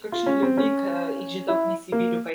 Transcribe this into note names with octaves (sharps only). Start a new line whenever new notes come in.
F4
C#4
C4
C#4
E4
A#3